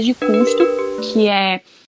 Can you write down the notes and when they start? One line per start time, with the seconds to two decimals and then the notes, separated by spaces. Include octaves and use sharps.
0.22 D4 B4
0.34 B4
0.41 G4
0.47 A#4
0.60 D4 B4
0.79 G4
0.98 A3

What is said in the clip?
de custo, que é,